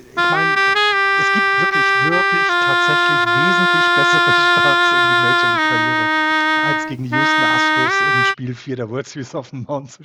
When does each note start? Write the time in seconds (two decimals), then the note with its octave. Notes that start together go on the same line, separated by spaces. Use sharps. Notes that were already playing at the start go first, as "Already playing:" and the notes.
0.17 F4
0.37 G4
0.56 G4
0.75 G#4
0.94 G4
1.72 G4
2.11 G4
2.49 F4
3.26 F4
5.58 D#4
7.13 D#4
7.90 G4